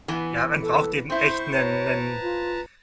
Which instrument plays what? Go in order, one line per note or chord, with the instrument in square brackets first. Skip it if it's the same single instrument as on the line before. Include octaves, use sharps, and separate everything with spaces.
[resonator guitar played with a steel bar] E3 B3 G#5
[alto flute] A4
[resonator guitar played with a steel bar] C4 E4 [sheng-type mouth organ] C5 C#6 [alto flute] C6
[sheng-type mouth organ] B4 A5 A#5 [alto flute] C#5
[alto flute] F4